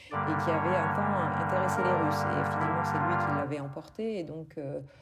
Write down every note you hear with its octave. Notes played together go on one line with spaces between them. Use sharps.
G2 D3 G3 A#3 D5
C#5
G2 D3 G3 A#3 A#4
E4
F4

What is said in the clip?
et qui avait un temps intéressé les Russes. Et finalement, c'est lui qui l'avait emporté et donc, euh,